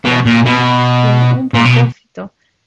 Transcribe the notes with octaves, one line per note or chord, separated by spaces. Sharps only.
B2
A#2
B2
A#2
B2